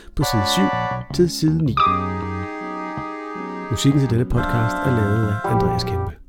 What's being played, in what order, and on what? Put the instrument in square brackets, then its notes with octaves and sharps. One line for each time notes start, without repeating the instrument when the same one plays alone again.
[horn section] C#5 D5 F#5 A5 B5
[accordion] D#4 G4 G#4 [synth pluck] D6 D#6
[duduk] D4 [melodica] C5 E5 F5
[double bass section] A#1 F3 [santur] G3 [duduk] G4